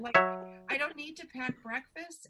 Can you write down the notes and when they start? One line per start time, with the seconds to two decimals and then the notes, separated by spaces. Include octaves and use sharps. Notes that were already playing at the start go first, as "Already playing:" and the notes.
0.15 F#3 C#5 E5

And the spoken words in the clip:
like, I don't need to pack breakfast.